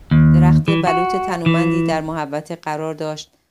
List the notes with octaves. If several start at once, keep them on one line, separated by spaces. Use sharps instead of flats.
D#2
E3
F#4
E3